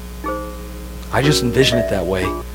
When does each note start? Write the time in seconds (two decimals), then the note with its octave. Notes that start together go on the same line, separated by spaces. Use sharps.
0.24 D#4 G#4 C5
1.23 C#4 F#4 A#4 C#5
1.62 D#5
1.72 D5 E5
2.22 D4 F4 G#4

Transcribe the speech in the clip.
I just envision it that way.